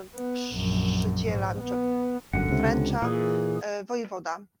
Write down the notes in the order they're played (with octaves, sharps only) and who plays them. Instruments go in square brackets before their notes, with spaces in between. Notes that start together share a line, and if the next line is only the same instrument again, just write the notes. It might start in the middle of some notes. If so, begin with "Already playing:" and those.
[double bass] B3
A#1 F#2
G#2
B3
[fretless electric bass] G1 F#2 [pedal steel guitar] D3 F#5
[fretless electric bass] C#2 C3
[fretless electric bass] A#2 [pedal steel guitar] E3 G#4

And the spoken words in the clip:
przydziela, znaczy wręcza e, wojewoda